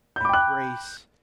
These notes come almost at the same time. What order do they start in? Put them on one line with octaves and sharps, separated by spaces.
G6 B5 D6 G5 F#6